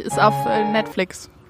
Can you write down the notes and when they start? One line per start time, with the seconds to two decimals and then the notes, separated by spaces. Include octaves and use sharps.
0.10 C#3 G#5
0.48 D3 A#4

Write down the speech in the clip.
Ist auf äh, Netflix.